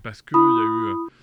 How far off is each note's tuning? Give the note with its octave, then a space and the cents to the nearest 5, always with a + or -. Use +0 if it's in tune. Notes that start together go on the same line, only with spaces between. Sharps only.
E4 +25 B5 +0 D#6 -5